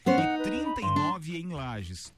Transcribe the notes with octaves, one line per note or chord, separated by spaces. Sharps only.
B3 C#4 C5 F#5
D#4
B4
B5
G2 C6
D4